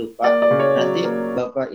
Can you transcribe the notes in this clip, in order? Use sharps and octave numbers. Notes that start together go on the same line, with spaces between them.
A#3 D5
D5
C#3
C#5
F#3
A#3